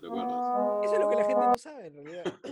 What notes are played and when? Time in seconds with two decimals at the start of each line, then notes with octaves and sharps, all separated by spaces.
0.08 A#3
0.14 B3
0.54 G#3
1.35 B3